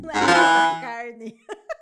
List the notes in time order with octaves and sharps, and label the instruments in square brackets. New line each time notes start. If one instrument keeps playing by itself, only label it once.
[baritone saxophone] G#2
F#2
F3
E3